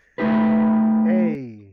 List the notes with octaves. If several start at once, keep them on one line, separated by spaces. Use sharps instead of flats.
A3 B3 D#4 G4 B4